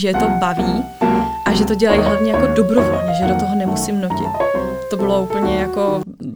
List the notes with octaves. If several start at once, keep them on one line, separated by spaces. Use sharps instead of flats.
C2 C3 F3 A#3 F#5
C2 C3 F3 A#3
C#2 C3 F#3 A#3 A5
C#2 C3 F#3 A#3
D#2 D#3 A#3 C#5
D#5
C#5
D#2 D#3 A#3 C#5
F2 D#3 F#3 A#3 C#5
D#5
F5
F2 D#3 F#3 A#3 F#5
F#2 D#3 A3
F#2 D#3 A3 A#5
A5
D#5
C#5
C2 C3 F#3 C5
C2 C3 F#3 A4
A4
D#2 D#3 A3 F#4
D#3